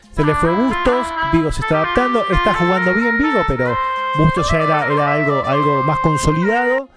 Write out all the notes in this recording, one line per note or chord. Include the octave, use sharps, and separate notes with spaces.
E4
D4
E4
F4
D4
E4
E4
A4
G4
F4
G4
F4
A4
A#4
A#4
A4
A#4
C5
D5
E5
D5
A4
A#4
C5
D5
E5
D5
D5
C5
A#4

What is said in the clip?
Se le fue Bustos, Vigo se está adaptando, está jugando bien Vigo, pero Bustos ya era, era algo, algo más consolidado.